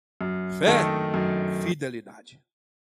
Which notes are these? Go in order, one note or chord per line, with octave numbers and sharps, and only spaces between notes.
F#2
D#3 A3 D#4 A4
F#2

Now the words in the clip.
Fé, fidelidade.